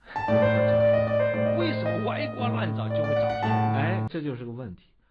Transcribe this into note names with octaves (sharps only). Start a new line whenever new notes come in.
A5
A2 D5
C5
D5
D5
D5
D#5
D5
C5
A2 D5
D#5
C5
D#5
D#5
A2
D5
D5
F#5
F#5
A2 A5